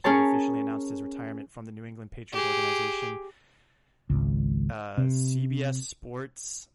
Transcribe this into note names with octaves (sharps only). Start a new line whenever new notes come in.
C#4 G#4 A#4 C#5 A5
G4 G#4
G#1 C#2
C3